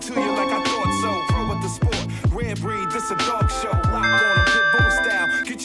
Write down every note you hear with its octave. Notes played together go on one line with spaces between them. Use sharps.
C#4 C5 A5 C#6
A4
D5 G6 C7